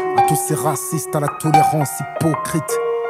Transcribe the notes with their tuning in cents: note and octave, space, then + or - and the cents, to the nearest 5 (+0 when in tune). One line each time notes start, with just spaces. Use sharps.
G5 +15
G5 -5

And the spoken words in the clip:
à tous ces racistes à la tolérance hypocrite,